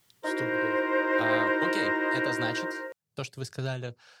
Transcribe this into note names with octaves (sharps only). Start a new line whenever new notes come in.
D#4 E4 F#4 A#4 C5